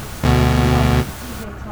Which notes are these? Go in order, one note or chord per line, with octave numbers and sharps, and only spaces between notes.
D2 B2